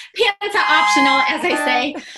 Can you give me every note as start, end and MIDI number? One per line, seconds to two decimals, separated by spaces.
0.58 1.34 80
0.58 1.34 84
1.49 1.80 62
1.49 1.80 75
1.49 1.80 79
1.49 1.80 81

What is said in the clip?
pants are optional, as I say.